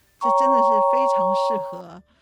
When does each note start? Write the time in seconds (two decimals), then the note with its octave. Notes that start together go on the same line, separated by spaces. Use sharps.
0.21 C#5 G5 A#5 C#6